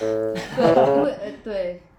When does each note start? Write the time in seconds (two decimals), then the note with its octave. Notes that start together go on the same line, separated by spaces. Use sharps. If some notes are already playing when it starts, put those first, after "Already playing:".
Already playing: A2
0.63 E3
0.75 C3
0.86 C#3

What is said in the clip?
对，因为呃对。